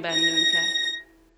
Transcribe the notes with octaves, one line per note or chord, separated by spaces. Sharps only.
A#6